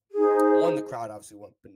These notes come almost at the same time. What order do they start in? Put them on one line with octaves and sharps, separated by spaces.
G#4 D#4 C5